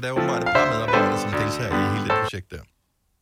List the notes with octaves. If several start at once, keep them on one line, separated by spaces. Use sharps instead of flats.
F3 A3 C4
F5
D2 C5 E5
B4
D3 G3 B3 A4 C5
D2
D3 G3 B3
A2 A4 C5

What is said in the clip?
Der er åbenbart et par medarbejdere, som deltager i hele det projekt der.